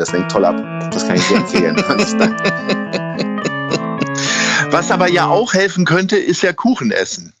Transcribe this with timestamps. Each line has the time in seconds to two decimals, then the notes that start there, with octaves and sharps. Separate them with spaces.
0.08 E3 A#4
0.36 A3 C#4
0.63 E3
0.92 A3 C#4
1.19 F#3 C5
1.48 A3 C4
1.75 F#3 D5
2.03 A3 C4
2.31 E3 D5
2.59 G#3 C4
2.86 E3
3.14 G#3 C4
3.38 D#5
3.42 C#3 D5
3.70 E3 A3 C4
3.97 C#3 C#5
4.26 E3 A3 C4 D5
4.54 D3 D#5
4.81 F3 A#3 C#4
5.10 D3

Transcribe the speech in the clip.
Das lenkt toll ab. Das kann ich sehr empfehlen. Was aber ja auch helfen könnte, ist ja Kuchen essen.